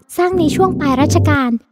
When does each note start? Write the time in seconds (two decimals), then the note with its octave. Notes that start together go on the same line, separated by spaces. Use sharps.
0.32 E1 D2 C3 D#3 F#3
0.99 G1 G2 D3 F3 A3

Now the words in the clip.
สร้างในช่วงปลายรัชกาล